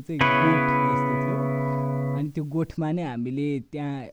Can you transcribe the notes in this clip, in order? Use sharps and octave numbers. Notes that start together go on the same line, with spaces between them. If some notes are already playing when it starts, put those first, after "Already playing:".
C#3 B3 E4 B4 C#5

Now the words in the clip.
चाहिँ गोठ जस्तो थियो। अनि त्यो गोठमा नै हामीले त्यहाँ